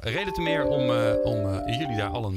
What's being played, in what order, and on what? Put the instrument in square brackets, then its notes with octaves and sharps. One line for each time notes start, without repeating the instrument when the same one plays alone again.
[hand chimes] G4
A5
G4
D4 D5
D4 C5
A#4
D4 C5
G4 D5
D4
E5
D4
D4 F5
G4
G5
D4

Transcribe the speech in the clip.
reden te meer om, uh, om uh, jullie daar allen